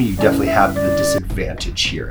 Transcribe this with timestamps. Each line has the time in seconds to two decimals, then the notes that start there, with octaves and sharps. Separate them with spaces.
0.18 D3 G3 C#4 E4 A4 D5
0.47 E5
0.76 D5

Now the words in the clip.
You definitely have the disadvantage here.